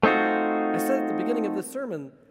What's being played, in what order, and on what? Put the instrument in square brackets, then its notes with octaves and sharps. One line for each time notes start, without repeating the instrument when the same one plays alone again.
[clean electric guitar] A3 C4 D#4 F4 F#4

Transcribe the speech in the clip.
I said at the beginning of this sermon